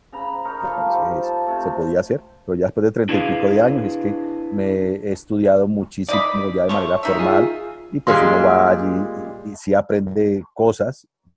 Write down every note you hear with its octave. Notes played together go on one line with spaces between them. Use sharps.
C#3 A#5 B5
D#4 A#4 C#5
F4 A4
G3 C5
A5
C3 A3
D4 E4 G#4 B4 F5
D#4 D5 D#5 B5
F3 A3 C#5 C#6
D#3 D#4 E5
F4 G#4
A#2 G3 G#3 C6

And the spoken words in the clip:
Entonces, se podía hacer, pero ya después de treinta y pico de años es que me he estudiado muchísimo ya de manera formal y pues uno va allí y, y sí aprende cosas